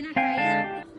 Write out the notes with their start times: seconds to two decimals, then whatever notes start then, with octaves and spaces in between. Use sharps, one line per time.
0.16 C4 F5 G5 G#5
0.37 D3 G#3 D5 F5 A5
0.64 G4